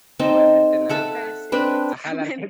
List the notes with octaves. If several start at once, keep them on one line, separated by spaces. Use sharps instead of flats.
C4 D#4 A4
A4 E5 F#5
C4 D4 B4